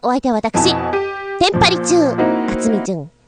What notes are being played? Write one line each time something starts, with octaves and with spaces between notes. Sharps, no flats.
F2 B2 E4 G#5 A5
G4 D#7
A#2 F3
A#3 C4 D#4 E4 F#4